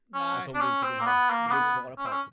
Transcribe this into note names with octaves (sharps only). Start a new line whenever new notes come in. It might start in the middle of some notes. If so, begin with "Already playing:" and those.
C#4
D4
C#4
C4
A#3
B3
A#3
A#3
B3
C#4
C4
C#4